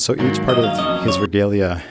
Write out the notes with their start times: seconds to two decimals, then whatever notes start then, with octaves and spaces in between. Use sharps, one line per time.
0.19 G#2 D#3 F#3 A#3
0.48 G#2 D#3 F#3 A#3 D#5
0.64 F5
0.79 F2 C#3 F#3 C#4 D#5
1.08 C#3 C#5